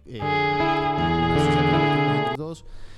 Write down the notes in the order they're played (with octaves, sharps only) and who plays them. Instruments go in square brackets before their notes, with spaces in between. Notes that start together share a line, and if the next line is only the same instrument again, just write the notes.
[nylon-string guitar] D3 [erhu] G#4
[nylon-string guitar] E4
[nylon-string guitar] E2 [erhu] G#4
[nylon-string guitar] D3
E4
A3